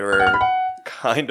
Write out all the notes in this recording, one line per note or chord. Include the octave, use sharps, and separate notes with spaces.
F6
F#5
F6
B5
F#5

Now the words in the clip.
were kind